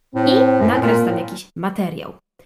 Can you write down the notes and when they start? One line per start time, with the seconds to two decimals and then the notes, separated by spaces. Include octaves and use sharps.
0.15 A2 C4
0.61 F#2
0.71 A2
0.82 A#2 A#3
1.04 A2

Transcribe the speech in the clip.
i nagrać tam jakiś materiał.